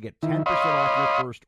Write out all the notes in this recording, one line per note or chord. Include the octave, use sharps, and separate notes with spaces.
D#3 E4
C#5 D#5 F5 B5 C6 D#6